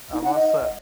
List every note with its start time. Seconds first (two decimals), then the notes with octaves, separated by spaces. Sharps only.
0.13 D#4
0.24 F#5
0.35 D#5